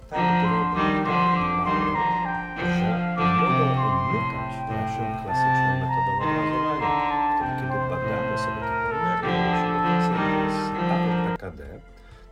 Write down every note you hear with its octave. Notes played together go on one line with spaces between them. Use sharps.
D3 F3 A#5
C6
D#3 G3 D6
D3 F3 C6
D6
D#3 G3 C6
D3 F3 A#5
G5
D3 F3
F5
D3 F3 D6
C3
C6
A2
G5
A2
A2
C3 A5
A#5
D#3 C6
C6
D3 A#5
A5
C3 G5
C5
A2
A#4
A4
D3 F3 G4
A4
D3 F3
D#3 G3 A#4
A4
D3 F3
A#4